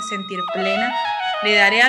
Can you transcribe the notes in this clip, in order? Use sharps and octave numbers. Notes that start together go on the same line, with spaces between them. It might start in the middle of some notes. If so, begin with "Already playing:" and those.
Already playing: D#6
D#6
E5
F#5
E5
F#5
A#5
G#5
F#5
D#5
E5
B5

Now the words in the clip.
sentir plena, le daré a,